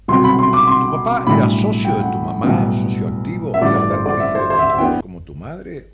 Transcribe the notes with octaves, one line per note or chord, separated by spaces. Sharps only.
C2 B2 F#3 C4 C6
B5
C6
D6
C6
B1 A2 G3 D4 B5
G5
F#5
B1 A2 G3 B3
E5
A1 G2 E3 D5
D5
C5
D5
E5
C5
C5
E5
E5
E3 B3 D4 G5